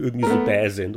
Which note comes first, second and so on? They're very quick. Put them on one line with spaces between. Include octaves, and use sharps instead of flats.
A#4 A3 B3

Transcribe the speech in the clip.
irgendwie so bäh sind